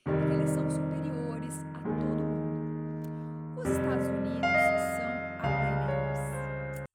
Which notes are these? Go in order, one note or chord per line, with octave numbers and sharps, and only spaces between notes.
F2 C3 D#3 G3
D#2 D#3 G#3
F2 C3 G3
F5
D#5
C#2 C#3 G3 F5
C#5
C5